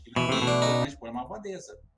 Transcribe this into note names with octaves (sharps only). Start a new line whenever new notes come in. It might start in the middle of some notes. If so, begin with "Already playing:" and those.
B2 E3
C3 A3
B2
D4
D#4